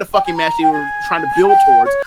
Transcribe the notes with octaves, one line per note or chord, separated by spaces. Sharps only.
G5
G#5
A#5
G5
G#5
G#5
G5
C#5